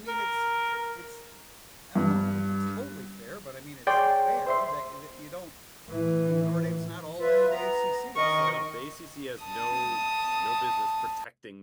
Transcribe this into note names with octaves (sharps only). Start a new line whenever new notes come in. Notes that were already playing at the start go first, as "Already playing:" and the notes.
A#4
G2
G#4 C#5 D5 G5 C6
C5 E5 C6
A2 E3
F4 B4 E5
B3 A#5
D#3 A#4 D#5 C#6
A5 D#6